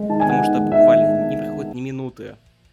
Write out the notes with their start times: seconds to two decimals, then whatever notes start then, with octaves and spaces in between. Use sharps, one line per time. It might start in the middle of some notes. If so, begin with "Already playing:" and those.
Already playing: G#3
0.09 D#3 A5
0.20 G#5
0.25 B3 F#5
0.41 D#3
0.56 G#3
0.72 D#3 E5